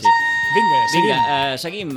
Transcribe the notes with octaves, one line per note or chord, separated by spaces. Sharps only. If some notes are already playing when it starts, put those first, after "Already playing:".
A#5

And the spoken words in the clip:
Sí, sí. Vinga, seguim. Vinga, eh, seguim.